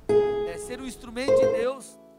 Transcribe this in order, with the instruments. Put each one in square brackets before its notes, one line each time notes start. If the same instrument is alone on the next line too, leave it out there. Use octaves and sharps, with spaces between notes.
[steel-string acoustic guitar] G#4
C5
C5